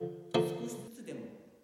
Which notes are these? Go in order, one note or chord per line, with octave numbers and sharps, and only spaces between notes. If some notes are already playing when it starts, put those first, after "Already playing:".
Already playing: D3 F3
D3 F3 A#3